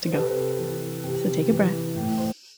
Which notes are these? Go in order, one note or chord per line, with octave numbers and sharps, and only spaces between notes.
C5
C3 A4 B4
E3
C3
E3
A2
C5